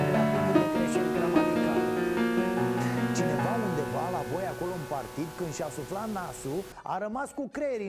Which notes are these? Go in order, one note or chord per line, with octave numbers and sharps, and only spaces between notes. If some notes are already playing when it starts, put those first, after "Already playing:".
Already playing: G2 D3 F#3 A3
A3
G2
D#4
A#3
F#4
F3
D#4
A#3
F#4
F3
A#3
F#3
B2
B2
A#3
F#3
B2